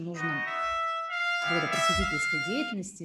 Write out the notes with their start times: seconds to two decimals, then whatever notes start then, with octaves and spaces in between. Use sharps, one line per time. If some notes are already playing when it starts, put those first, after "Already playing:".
0.15 B3 D#4 F#4 D#5
0.47 E5
1.08 F5
1.40 G3 B3 E4
1.71 E5
2.01 F5